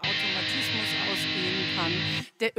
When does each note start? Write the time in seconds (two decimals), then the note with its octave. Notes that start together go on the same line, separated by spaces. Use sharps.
0.04 D#3 C4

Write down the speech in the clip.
Automatismus ausgehen kann, der